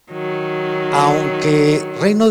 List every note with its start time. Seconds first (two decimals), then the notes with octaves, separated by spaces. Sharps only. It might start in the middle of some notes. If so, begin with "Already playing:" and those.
0.12 D#3 F#3